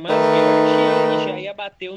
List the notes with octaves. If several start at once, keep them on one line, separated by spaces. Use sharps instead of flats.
D#3 A3 D#4 B4